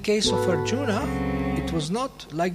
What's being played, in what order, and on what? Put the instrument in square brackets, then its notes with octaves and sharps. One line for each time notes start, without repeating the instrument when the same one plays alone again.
[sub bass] G#2 [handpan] B3 A4 B4 [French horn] F#4
[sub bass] C#2 [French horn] C#3 [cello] F#3 C4